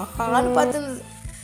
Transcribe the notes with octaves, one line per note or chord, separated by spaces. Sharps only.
B3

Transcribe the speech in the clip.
ஆன்னு பார்த்துருந்தது